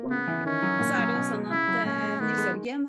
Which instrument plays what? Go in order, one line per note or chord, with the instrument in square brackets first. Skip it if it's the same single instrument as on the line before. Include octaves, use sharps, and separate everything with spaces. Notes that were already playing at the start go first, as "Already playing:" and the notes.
Already playing: [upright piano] A#3
[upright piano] C#3 [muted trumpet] B3
[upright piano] E3
[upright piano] D#3 [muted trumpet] C#4
[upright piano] F#3
A#2
F#3
B2
G#3
[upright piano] C#3 [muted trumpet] E4
[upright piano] F#3
[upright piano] A#2 [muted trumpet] C#4
[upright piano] G#3
[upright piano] D#3 [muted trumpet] B3
[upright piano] G#3